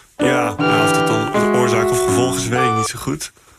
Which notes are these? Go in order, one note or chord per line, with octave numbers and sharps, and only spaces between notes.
B3 D4 A4
D3 E3 G4 F6
G#3 F#4 E5
F#2
A4 F#5 D6